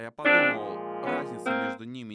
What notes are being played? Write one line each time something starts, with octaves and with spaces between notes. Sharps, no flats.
A#2 F3 G#3 C4 D4
B3 C#4
A#3 C4